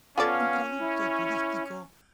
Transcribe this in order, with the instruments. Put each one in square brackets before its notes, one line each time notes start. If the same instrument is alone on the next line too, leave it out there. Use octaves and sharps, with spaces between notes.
[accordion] B3 F5 [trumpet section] C#4 [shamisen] F4 A4 D5
[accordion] E4